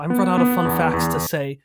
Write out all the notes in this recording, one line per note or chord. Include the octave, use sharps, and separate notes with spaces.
B3
B3
E2
E2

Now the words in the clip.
I've run out of fun facts to say.